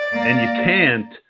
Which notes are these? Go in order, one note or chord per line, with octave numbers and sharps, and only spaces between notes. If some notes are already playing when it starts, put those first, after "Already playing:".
Already playing: D5
A#3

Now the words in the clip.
and you can't,